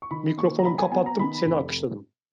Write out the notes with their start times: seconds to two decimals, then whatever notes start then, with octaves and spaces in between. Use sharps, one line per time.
0.02 C#6
0.11 D#3 B5
0.38 A#3 C#6
0.59 A#5
0.65 F#3 B5
0.78 G#5
0.91 B3 G#5
1.06 A#5
1.19 D#3 B5
1.46 F1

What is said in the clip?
mikrofonumu kapattım seni akışladım.